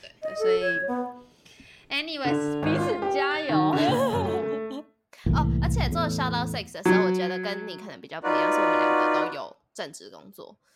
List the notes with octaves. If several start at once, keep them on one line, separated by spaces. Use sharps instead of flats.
D#5
A4
C#5
B3
D3
G#1
F4
G4
A6
D#3
D3
A#2
F#2
A3
A3
C2 A2 E3 A#3
E2 A2
F#3
D#4 F4 F#4 B4 D5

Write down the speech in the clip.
对，所以，anyways，彼此加油。哦，而且做 Shout Out Six 的时候，我觉得跟你可能比较不一样，是我们两个都有正职工作，